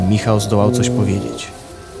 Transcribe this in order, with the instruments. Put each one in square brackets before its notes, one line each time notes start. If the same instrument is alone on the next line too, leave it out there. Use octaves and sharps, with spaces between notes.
[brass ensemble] A1
B2
A#1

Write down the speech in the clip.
Michał zdołał coś powiedzieć.